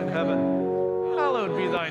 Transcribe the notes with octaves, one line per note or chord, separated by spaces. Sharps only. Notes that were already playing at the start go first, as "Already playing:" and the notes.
Already playing: F#2 C#3 F#3
C#4 E4
F#4 A#4
B2 G#3 B3 G#4 B4